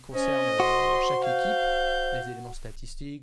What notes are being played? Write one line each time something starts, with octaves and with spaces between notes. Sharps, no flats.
C#4 C5 D#5
F#4 C6
F5 G6